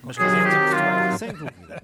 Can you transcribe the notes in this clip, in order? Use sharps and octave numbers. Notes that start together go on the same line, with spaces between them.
C3 D#3 F#3 G#4
G4
F4
F4